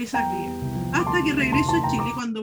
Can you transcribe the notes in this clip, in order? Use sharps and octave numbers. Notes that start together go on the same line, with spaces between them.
E2 G5 A#5
G3
E2
C2
F3
C2
D6
D2 A5 C6
G3
D2
F1 A5 C6
E3 A5 C6
F1 G5 A#5
A#5 D6